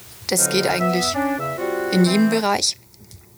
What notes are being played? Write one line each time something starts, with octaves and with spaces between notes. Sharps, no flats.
F2 B2 D3 F#3 D#4 F6
B3 E5
C#4 D4
E2 C#3 E5
G3 C4 F4 F#4
E3 C4